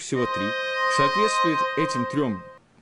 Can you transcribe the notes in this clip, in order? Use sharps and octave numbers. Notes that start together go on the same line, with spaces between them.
C5 D#5